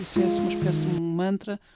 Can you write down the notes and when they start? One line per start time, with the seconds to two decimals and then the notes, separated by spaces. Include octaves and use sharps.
0.16 G#3 F4
0.39 G#3
0.62 D#3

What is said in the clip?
Isso é assim, uma espécie de um mantra